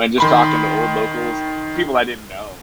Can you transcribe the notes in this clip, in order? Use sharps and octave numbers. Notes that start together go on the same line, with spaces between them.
D#3 B5 C6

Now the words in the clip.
and just talking to old locals people I didn't know.